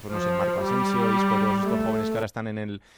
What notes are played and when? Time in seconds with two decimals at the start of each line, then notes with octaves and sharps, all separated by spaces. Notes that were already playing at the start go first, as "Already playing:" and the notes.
0.11 F3
0.62 G3
1.66 A3